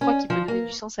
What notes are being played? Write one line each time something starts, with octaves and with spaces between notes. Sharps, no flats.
C#4
F3
A#3